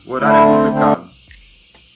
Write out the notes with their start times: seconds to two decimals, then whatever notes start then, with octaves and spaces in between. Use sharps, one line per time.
0.19 D3 A3 E4
0.45 C4
0.70 D3 A3 C4